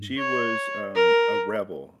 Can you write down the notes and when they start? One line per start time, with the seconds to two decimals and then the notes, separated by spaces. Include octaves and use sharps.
0.18 C#5
0.95 A#4